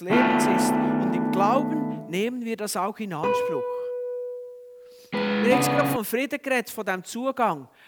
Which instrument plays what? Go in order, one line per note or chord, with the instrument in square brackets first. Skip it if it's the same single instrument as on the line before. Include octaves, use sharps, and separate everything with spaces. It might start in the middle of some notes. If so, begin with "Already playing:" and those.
[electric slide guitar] D#3 F#3 A3 B3 D4 F4
[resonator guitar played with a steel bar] B4
[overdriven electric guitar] G#3 B4
[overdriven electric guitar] C#3 D4 [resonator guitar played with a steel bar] B3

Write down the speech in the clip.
Lebens ist. Und im Glauben nehmen wir das auch in Anspruch. Wir haben jetzt gerade von Frieden geredet, von dem Zugang.